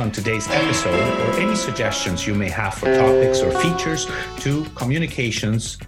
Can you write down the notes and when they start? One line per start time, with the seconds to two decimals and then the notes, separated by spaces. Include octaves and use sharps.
0.23 E4
0.48 D#2 C4 C#5
0.93 F3 G3 A3 B3
1.85 C#4
2.86 C3
3.55 F#4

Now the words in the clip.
on today's episode or any suggestions you may have for topics or features to communications